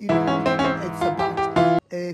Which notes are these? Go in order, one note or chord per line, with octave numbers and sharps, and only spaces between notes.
G#2 E3 E4
C#4
C4
C#4
C4
F4
G4
G4
E3 F4